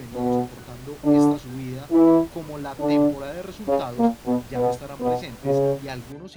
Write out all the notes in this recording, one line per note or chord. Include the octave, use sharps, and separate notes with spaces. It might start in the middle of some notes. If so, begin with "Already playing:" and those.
B2 B3
D3 D4
E3 E4
D3 D4
C#3 C#4
A#2 A#3
B2 B3
B2 B3
B2 B3
C#3